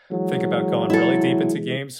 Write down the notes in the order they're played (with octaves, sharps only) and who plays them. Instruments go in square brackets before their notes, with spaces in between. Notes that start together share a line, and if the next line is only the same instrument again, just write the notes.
[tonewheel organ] E3 G#3 [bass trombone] F#3
[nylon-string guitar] E4 A4